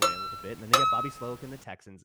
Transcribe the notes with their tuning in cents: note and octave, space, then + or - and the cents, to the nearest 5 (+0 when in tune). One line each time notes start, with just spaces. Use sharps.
E6 +35
E6 -45